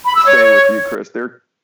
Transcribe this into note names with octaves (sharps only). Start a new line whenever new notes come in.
B5
E6
C#5